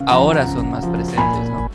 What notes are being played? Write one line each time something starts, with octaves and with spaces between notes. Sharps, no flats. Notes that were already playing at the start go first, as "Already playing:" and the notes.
Already playing: C#3 F5
F3 F#5 A#5
C#3
F3
A#2 G#5 B5